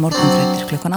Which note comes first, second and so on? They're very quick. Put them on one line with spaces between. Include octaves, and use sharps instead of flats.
D4 C4 F#3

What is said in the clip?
morgunfrettir klukkan